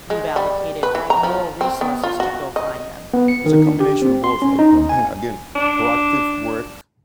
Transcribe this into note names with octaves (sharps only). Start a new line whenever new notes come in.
G#3
G3
B4
E3
A#5
F3
C4
B3
F4
F#4
D#5
B3
C#7
D#3
D4
G4
C4
C6
C#4
D#4
D#2
G#5
D4